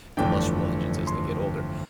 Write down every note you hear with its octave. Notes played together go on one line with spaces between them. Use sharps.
G1 F2 E3 A3 D4 G5
C6